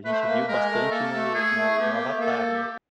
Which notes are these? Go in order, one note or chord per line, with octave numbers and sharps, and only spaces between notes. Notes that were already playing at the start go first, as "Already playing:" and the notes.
A3 B4
C5
A#3 B4
G#3 A#4
A3
A#3 A4
A3
G#4
A3
B3 G4
A#3
A3
A#3 A4
G4